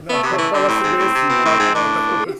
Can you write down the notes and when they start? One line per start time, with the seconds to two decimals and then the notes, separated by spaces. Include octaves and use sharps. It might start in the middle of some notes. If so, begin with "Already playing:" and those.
0.09 A3 B3
0.23 C3 B3
0.33 E3 A3
0.54 D3 C4
0.68 A2
0.84 G#2
1.00 A2
1.15 C3
1.30 B2
1.45 A2
1.59 G#2
1.75 A2 D4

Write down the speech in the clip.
Znaš, šta, šta da se desi, Da, kako, ono, kako to